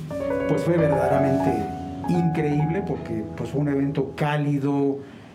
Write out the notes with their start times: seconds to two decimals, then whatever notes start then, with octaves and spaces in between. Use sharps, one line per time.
0.10 F#2 D5
0.20 C#5
0.28 C#3 B4
0.40 F#3 C#5
0.61 F#2
0.78 F#2 D5
0.92 C#3 G#5
1.03 F#5
1.12 F#3 E5
1.29 F#2
1.40 G#5
1.46 E2 F#5
1.63 C#3
1.80 F#3
1.98 E2
2.04 G#5
2.14 E2 F#5
2.31 C#3
2.37 F#5
2.48 F#3 F#5
2.60 G#5
2.65 E2
2.83 E3
3.00 E3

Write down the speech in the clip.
pues fue verdaderamente increíble porque pues, fue un evento cálido,